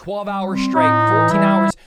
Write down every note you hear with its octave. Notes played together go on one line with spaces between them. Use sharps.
G3
C4
A2 D#4
E3
G3 E4